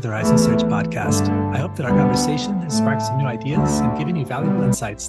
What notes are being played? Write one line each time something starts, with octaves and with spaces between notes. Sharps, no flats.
E2 E3 A3
G2 D3 A3
D2 D3 G3 B3
A2 A3
D2 D3 A3
B2 G3 B3